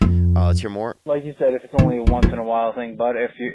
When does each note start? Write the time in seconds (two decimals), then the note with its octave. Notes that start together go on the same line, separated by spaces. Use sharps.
0.01 F2
1.78 D#3
2.07 F3
2.23 F3